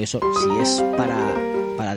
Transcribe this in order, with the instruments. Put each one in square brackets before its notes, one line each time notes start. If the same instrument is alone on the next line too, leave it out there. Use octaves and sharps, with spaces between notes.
[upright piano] G3 [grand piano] C6
[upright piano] G3 [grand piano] D#6
[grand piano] A#5
[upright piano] C4 [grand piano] G5
[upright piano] G3 [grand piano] F5
[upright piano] C4 [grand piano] D#5
[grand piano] C5
[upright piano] G3
[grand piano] A#4
C5
[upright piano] A#3 [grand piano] A#4
[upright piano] G3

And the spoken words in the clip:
eso, si es para, para